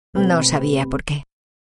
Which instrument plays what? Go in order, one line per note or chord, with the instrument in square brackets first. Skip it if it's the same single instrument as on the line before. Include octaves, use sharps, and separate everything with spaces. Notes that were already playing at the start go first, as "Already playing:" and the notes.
[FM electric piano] B2 A3 C4 G4 B4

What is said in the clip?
No sabía por qué.